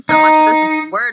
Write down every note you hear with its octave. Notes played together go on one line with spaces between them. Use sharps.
D#4